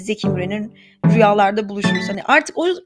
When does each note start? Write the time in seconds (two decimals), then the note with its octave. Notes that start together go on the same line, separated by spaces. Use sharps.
0.24 G2 D3 G3
1.04 F#2 E3 A3
1.84 A2 F#3 A3 A6
1.95 B6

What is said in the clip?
Zeki Müren'in Rüyalarda Buluşuruz. Hani artık o